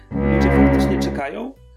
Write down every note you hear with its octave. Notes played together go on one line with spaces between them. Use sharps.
C#2